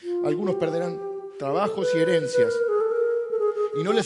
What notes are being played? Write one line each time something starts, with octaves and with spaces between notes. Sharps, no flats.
F4
F#4
G4
G#4
A4
B4
B4
A#4
G#4
A4
A#4
A4
G#4
G#4
G#4
G4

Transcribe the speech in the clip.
Algunos perderán trabajos y herencias, y no les